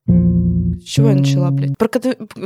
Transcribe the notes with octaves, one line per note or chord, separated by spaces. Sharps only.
A#1 E2 F3
C#3